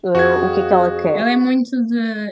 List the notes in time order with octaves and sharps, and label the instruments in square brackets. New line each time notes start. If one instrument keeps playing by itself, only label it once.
[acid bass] F2 [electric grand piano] F#4 G#6 [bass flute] G#4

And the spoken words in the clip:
Uh, o que é que ela quer. Ela é muito de.